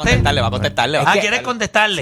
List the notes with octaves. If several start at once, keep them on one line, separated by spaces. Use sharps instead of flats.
D#3
A#2
G2